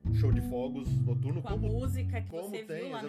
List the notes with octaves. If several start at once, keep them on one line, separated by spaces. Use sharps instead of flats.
D#2 A2
B3
A2 C3
A1
F#2